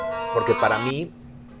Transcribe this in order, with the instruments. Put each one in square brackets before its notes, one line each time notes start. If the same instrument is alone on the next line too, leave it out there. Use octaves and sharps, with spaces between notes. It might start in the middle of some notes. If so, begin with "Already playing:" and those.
Already playing: [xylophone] B4 E5 A5 C6 F6
[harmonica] A#3
A#3
B3
C4
C#4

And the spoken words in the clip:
porque para mí